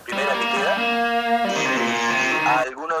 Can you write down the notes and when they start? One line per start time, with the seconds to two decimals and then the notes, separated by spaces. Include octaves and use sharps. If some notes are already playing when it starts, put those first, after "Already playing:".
0.13 G3
0.34 A#3
0.57 G3
0.78 A#3
1.45 G3
1.56 D#3
1.66 C3
1.77 A#2
1.88 A#2
2.10 C3
2.31 D#3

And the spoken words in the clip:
primera que quedan y a alguno